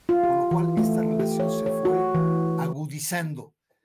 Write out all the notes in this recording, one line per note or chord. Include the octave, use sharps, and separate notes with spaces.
F4
G4
E3
A3
G4
C#5
C#5
F#4
E3